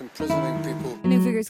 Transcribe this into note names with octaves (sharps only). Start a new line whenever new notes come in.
D#4
D#3 E4
G#3
G#3
F#3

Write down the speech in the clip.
imprisoning people. The new figures